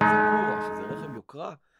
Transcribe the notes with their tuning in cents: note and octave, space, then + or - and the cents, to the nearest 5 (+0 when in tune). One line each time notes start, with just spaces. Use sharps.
G#3 +40 D#4 +0